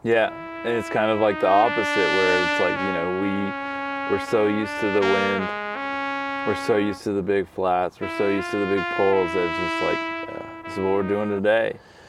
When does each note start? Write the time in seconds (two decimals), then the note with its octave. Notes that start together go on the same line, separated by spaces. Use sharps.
0.14 E4
1.26 D#4
1.64 D4
2.76 C#4
4.26 C#4
4.63 D4
5.01 A#3
5.39 G#3
5.76 C#4
8.02 E4
8.39 F4
8.76 F4
9.13 E4
10.26 E4
10.63 E4
11.01 D#4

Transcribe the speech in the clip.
Yeah, and it's kind of like the opposite, where it's like you know we we're so used to the wind, we're so used to the big flats, we're so used to the big poles that it's just like Yeah. this is what we're doing today.